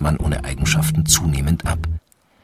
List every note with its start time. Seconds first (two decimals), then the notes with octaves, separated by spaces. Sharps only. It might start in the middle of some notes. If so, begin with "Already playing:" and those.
0.20 F4
0.62 D#3
1.08 E4
1.64 E2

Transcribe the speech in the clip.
Mann ohne Eigenschaften zunehmend ab.